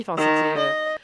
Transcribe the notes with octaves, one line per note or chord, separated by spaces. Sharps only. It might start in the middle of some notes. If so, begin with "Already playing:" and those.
D#3
D#5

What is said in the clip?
Enfin, c'était.